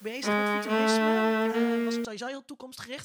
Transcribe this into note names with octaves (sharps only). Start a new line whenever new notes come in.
G#3
A3
A#3